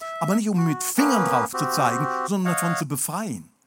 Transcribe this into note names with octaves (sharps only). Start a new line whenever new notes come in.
E5
F#4
A#3 B3 C#4 B4
C4 F#4 G4
C#5 D#5 F5 F#5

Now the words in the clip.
aber nicht um mit Fingern drauf zu zeigen, sondern davon zu befreien.